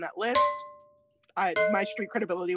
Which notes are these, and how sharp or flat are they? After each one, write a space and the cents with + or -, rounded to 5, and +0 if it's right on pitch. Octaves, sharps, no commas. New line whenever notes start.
D5 +0 C6 +15
A4 -10 D#5 +10 C6 +0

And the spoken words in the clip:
that list, I my street credibility